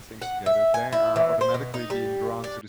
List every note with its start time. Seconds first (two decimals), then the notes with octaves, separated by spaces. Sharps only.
0.22 F#5
0.46 E5
0.74 G#5
0.92 E4
1.16 E3
1.41 C5
1.54 B2
1.74 D#4
1.90 G3
2.44 D4